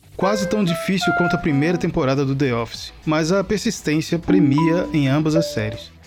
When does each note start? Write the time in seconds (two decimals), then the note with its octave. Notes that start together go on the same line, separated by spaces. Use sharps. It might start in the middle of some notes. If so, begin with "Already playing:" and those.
0.22 C5
0.68 E5
1.02 F5
1.48 B3
4.28 D4
4.58 B5
5.36 D5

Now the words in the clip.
Quase tão difícil quanto a primeira temporada do The Office, mas a persistência premia em ambas as séries.